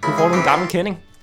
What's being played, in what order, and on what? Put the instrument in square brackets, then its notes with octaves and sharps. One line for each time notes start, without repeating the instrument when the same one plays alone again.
[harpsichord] C#2 E4
G#4
C3 E3 G4
F4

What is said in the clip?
Nu får du en gammel kending.